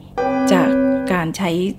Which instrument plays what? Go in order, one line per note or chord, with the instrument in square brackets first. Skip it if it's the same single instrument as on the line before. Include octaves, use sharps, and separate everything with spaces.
[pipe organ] C4 C#5 [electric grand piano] B4 G5 D6